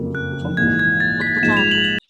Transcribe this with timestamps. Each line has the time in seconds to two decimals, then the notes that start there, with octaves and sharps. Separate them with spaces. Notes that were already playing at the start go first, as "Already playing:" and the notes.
Already playing: F#1 F2 C#3 F#3 A#3
0.15 F#6
0.57 A#1 G#2 E3 G#6
0.79 G#6
1.00 A6
1.21 B6
1.43 A#1 G#2 F3 G#3 E7
1.57 F7
1.71 F#7